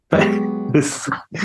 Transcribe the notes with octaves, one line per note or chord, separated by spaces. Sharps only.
F#3 G#3 B3 G4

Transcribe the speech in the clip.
But this